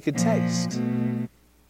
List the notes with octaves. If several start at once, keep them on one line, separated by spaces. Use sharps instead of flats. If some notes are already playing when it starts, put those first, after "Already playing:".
A#2 F3
B2 A3